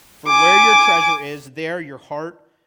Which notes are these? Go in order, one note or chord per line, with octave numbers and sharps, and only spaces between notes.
G#5 D6